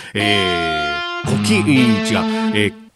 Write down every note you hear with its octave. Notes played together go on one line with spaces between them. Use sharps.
F4
D#2 G#2
A3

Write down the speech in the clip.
えー古希、違う、えー、